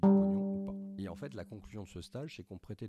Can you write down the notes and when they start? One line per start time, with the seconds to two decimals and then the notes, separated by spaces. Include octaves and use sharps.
0.03 G3